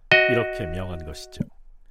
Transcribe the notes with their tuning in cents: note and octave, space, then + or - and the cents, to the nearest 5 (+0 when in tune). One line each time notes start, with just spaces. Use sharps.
F#4 +0 D#5 +10